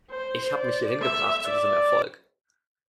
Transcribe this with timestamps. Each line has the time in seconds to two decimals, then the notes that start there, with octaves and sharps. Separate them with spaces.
0.10 C5
0.56 D5
1.01 E5
1.46 D5